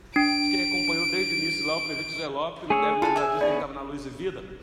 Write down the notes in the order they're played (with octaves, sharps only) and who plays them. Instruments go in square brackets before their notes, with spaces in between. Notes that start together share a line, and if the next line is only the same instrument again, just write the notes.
[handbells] D4 [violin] D7
[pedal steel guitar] A3 C#5 E6 [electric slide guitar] G#4
[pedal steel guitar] E4 F4 [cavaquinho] A4 F5
[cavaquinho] E5 G#5 [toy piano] D6 [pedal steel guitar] E6
[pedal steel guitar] B3 C#5 [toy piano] D#4 D5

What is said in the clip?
quem acompanhou desde o início lá, o prefeito José Lopes, não deve lembrar disso, quem estava na Luz e Vida.